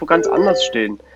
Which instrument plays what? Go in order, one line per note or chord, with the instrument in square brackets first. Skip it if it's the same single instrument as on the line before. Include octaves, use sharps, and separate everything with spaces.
[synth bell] A4
G4
C5
C5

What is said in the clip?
wo ganz anders stehen.